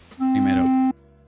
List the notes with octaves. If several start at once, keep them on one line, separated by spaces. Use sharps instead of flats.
C4